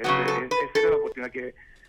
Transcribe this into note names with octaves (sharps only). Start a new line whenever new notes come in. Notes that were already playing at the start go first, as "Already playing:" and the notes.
C#3 F#3 B3 F#4
A4
B4
A4